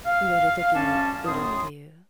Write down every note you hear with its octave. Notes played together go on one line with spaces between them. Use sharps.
F5
F#2 C#4 D5 A5
F#2 A2 G#4 C6 D#6